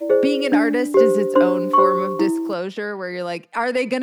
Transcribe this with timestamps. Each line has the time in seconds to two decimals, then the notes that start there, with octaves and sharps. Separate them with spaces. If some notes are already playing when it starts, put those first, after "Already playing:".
Already playing: E4 D5
0.10 G#4 C5
0.52 D4
0.94 G4 C5
1.35 D4 C5 C6
1.73 C#6
1.78 G4 C5 C6
2.19 E4